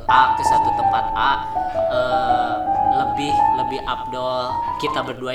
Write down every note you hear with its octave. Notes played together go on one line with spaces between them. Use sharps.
A5
A#5
A#5
A5
G#5
G5
F#5
E5
D#5
G5
F#5
G5
G#5
G5
G#5
G#5
A5
A#5
B5
C6